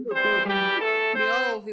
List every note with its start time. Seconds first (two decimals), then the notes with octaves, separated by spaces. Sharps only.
0.11 E2 E3 G3 C4 C5
0.46 G3 G4
0.81 A3 A4
1.16 C4 C5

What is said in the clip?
Me ouve?